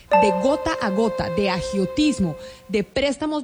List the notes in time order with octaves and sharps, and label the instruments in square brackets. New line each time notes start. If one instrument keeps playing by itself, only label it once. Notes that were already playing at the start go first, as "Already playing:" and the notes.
[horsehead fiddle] C5 [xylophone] D5 A5